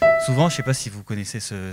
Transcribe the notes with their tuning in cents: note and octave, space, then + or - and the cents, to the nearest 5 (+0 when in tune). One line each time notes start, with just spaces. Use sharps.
E5 -5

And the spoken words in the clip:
Souvent, je ne sais pas si vous connaissez